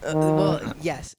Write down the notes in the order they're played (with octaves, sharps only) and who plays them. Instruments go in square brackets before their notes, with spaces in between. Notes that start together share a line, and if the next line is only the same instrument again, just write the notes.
[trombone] D#3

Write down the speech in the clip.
Uh, well, yes.